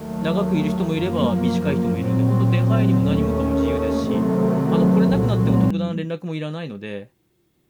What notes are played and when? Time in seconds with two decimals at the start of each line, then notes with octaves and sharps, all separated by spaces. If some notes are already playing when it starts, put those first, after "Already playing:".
Already playing: D#2 D#3 F#3 A3
0.96 F#2 F3 A#3
2.00 A#2 F#3 C4
3.05 D#2 D#3 A3 C#4
4.09 C3 D#3 F#3 A3 C4
5.13 C2 A#2 F#3 C4